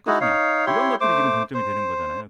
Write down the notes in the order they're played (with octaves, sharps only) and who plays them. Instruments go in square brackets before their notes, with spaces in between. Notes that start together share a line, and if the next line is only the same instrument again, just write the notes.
[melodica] G#3 D#4 E4 F#4
D#4 C#5 F5
E4 G4 C#5 C6
A3 C5 D6
C5